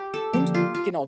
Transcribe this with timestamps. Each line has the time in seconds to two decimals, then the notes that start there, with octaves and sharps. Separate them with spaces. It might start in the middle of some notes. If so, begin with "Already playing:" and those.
Already playing: G4
0.14 A4
0.33 D3 F3 A#3 D4 G4
0.54 F4
0.75 F4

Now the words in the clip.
Und genau